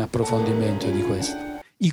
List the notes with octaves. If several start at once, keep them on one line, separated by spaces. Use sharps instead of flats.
D#2 A4 F#5 A5
G2 C3 D#3 E3 G#3
G2 C3 F#3 C#4
C#4 E4 F4 G#4
D4 F#5 G5